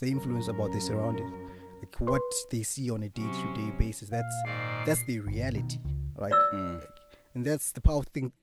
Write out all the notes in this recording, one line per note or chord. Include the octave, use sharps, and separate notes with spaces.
F#2 A#4
B4 C6
C3 F#3 C#4
A#2 F5
G#2 D#3 D5 C7
G1
B2 D#3
C#2
D5 E6